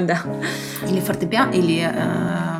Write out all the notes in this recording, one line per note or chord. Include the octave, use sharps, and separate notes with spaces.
C#3 G#3 D#4
C#3 G#3 D#4
B2 A3 D#4
B2 A3 D#4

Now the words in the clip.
да. Или фортепиано, или...